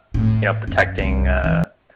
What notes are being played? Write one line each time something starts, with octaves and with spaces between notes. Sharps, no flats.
A2
F#2
C2 G2
E3